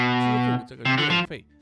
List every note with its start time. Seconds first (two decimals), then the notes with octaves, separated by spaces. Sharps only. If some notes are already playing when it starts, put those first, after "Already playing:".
Already playing: B2
0.85 C3
0.98 D3
1.10 F3